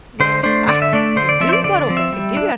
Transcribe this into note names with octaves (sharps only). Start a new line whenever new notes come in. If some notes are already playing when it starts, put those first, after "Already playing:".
D3 C5
A3 D4 C5
D3 D5
E5
A3 D4 D5
D3 C5
D5
F3 C4 E5
C5
D5
D3 D5
D5
F3 C4
E5
G3
D4